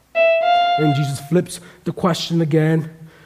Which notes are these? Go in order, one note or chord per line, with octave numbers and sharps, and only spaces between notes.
E5
F5